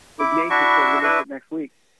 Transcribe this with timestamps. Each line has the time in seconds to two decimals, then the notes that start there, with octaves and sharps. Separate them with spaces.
0.19 E4 D6
0.50 D4 E4 F#4 E5 C#6
1.03 D4 E4 B4